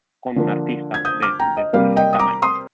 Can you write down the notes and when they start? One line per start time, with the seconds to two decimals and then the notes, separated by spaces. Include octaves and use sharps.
0.36 D3 F3 A#3
0.94 G#6
1.05 D#6 G6
1.22 D6 F6
1.39 G5 A#5
1.57 D#5
1.73 C3 G3 A#3 F5
1.96 D#5 G5
2.13 D#6
2.19 A#5 D6
2.42 C6 D#6